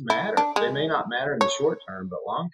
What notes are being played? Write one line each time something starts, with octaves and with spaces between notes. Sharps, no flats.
E4
D4
G#3
C#5